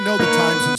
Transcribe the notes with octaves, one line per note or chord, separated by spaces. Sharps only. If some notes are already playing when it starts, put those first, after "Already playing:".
Already playing: B4
A#3 D#4 A#4 C#5
B3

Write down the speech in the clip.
know the times and